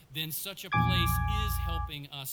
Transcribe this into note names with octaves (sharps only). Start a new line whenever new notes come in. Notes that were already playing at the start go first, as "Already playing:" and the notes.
A#1 E2 G#5 D6 G#6